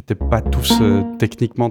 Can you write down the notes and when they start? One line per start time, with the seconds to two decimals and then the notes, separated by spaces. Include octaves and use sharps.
0.21 C#2
0.46 C#2
0.70 A#3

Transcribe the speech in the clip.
n'étaient pas tous euh, techniquement